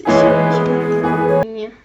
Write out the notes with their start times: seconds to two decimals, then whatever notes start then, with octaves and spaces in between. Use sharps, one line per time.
0.05 E3 G#3 B3 E4 G#4 C#5
0.30 B4
0.55 G#4
0.79 G#4
1.03 E3 B3 G#4 B4
1.28 C#5